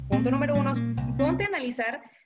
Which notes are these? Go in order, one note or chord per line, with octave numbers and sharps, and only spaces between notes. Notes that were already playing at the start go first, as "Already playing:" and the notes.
Already playing: C2
A#2 C4
A#2 G3
A#3
C2
C4